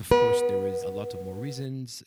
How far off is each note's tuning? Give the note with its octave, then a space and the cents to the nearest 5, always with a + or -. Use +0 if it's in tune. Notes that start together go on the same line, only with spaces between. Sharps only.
B3 -5 B4 -40